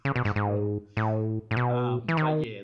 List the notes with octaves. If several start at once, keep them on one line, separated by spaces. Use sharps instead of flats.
C#3
B2
G#2
G#2
A2
A2
B2
E3
D#3